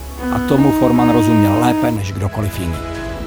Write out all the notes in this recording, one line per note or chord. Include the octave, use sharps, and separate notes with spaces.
B3
D#4
D#4